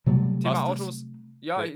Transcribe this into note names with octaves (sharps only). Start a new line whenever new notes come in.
C3 F#3 G3 A3